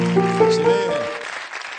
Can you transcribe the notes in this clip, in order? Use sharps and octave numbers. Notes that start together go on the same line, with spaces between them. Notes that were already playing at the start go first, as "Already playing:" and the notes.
Already playing: A#2 F3 A#3
G4
A4
A#4
D5